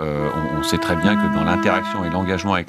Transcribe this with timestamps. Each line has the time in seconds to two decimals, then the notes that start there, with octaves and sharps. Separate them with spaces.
0.16 E4
1.05 G#3